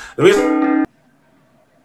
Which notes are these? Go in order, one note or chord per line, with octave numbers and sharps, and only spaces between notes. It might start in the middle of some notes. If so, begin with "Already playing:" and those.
A4
C#4 D#4 B4
C#4 D#4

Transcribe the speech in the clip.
The reason